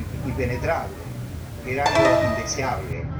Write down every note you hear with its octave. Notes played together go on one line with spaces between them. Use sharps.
A5
E4
D#5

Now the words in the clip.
impenetrable, era algo indeseable,